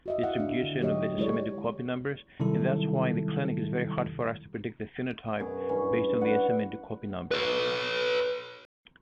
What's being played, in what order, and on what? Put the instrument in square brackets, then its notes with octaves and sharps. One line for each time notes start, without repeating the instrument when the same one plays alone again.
[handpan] F#4 D#5 E5
E4 F5 F#5
D4
D3
F#3 G4 C#5 D#5
G#3 E4 G4 A4 C#5 D5
[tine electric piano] C3 D#3 F#3 G3 E4 A4
[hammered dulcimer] F#2 B2 G#4 D6
G2 E3 C#4
B4 D5 F#5
[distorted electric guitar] B4 C#5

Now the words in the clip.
distribution of the SMN2 copy numbers, and that's why in the clinic it's very hard for us to predict the phenotype based on the SMN2 copy number.